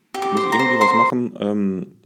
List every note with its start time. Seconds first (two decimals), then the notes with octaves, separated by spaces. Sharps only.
0.14 G4
0.22 D6
0.37 C5
0.52 A#5
0.59 C5
0.81 C5 C6